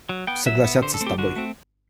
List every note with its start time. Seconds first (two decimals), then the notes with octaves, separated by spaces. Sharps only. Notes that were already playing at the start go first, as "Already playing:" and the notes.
0.09 F#3
0.27 B3 G5
0.46 F#3 E5
0.64 B3
0.82 D3 C5
0.94 A4
1.01 A3 C4
1.07 G4
1.18 D3 F#4
1.36 A3 C4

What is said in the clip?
согласятся с тобой.